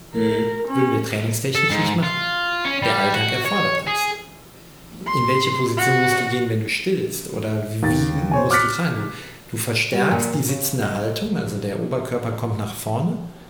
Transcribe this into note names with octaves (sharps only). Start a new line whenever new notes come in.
A#4
C#4
A4
G#2
F4
C#4
G3
F#4
C#5
G#4
C6
F#4
D#2 A6
C5 C#5 G#5
D6 F6 F#6 A6 B6 C#7
G3
A#2
A#3
C#3
D#5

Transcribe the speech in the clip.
Mhm. Würden wir trainingstechnisch nicht machen. Der Alltag erfordert das. In welche Position musst du gehen, wenn du stillst? Oder wie musst du tragen? Du, du verstärkst die sitzende Haltung, also der Oberkörper kommt nach vorne.